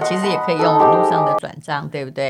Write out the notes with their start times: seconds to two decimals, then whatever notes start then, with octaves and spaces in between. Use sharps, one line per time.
0.01 D#5 F#5 C6
0.24 B5
0.59 D#4 A4
0.79 G#3 G4 C5 G5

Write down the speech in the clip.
其实也可以用网络上的转账，对不对？